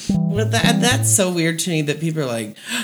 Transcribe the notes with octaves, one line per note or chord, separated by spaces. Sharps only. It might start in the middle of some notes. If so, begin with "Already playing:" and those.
G3
E3
A2
E3 G3 C4
A2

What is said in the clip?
well, that that's so weird to me that people are like,